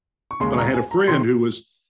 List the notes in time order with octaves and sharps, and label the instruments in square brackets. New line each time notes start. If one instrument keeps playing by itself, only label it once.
[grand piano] C#6
D#2 C#3 G#3 C#4 C6
A#5
G#5
A#5
C3 D#3 C6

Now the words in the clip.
But I had a friend who was